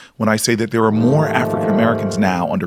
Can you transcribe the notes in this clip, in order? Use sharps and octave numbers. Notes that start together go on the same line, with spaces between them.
D#2 G#2 F3 A3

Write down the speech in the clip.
When I say that there are more African Americans now under